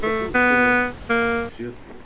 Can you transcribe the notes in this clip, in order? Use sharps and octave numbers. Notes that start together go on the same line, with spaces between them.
A3
B3
A#3